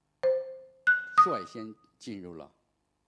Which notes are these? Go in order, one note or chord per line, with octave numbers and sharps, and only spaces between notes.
C5
F#6
D#6